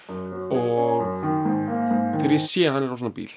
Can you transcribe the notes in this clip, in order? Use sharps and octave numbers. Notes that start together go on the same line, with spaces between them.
F#2
F#3
G#4
C#4
F#2
D#3
G#2
A#3
G#2
D#3